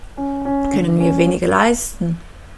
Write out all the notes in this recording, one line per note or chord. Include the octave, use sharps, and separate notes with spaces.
C#4
C#4
D3
C#4